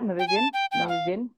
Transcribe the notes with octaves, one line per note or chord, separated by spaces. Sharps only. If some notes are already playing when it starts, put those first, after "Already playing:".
G5
G#5
A5
G5
G5
F5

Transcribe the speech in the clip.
¿Me ves bien? ¿Me ves bien?